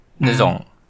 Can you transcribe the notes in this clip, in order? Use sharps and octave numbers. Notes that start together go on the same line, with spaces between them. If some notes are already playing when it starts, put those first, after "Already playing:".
C3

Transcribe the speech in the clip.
那种